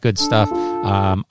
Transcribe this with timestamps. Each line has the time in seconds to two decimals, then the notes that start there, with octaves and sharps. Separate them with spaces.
0.19 D4 A4
0.51 F4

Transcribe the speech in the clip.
good stuff. Um,